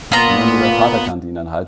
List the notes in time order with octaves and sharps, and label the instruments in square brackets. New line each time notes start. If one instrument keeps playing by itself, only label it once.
[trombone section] A#2 [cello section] A#3 [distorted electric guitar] B3 [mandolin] F4 A#5